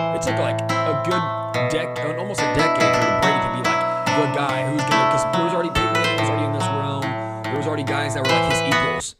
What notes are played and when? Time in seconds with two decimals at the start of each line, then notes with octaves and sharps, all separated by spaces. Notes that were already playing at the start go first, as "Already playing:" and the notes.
Already playing: A2 E3 C5
0.27 A2
0.69 C4 E4
1.11 A3
1.54 B2
1.96 B2
2.38 B2 D4
2.59 E4
2.80 B2 E4
2.93 D4
3.02 E4
3.22 F#3 F#4
3.64 F#3 E4
4.06 C3 D4
4.49 C3
4.79 D4
4.91 A3 E4
5.33 F#3
5.75 A2 A4
5.95 B4
6.04 C5
6.18 A2
6.60 F#3
7.02 A2
7.44 A2
7.87 A2
8.25 E3 B4 C5
8.50 B4
8.71 B3 F#4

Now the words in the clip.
It took like a good dec, almost a decade for the Brady to be like the guy who's going to. Because there was already Peyton Manning was already in this realm. There was already guys that were like his equals.